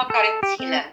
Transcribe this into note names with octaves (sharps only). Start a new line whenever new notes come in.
A4
G4
C4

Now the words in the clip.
la care ținem,